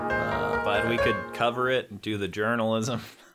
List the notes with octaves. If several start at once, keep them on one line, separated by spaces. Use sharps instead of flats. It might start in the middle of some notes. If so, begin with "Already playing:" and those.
Already playing: A#2 G#3 D#4
C5
A#4
A#4
C5
C#5
C5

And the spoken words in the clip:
Uh, Glad we could cover it and do the journalism.